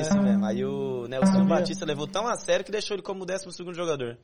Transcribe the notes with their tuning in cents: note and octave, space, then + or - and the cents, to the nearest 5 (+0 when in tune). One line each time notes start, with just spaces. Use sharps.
G3 +30
G3 -30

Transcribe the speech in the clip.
isso mesmo. Aí o Nelson? Batista levou tão a sério que deixou ele como 12 segundo jogador.